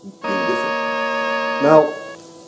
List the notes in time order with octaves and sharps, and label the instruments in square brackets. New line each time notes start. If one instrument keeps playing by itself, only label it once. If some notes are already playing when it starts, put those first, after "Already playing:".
[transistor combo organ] A#3 D#5 [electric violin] C#5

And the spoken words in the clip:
being different. Now,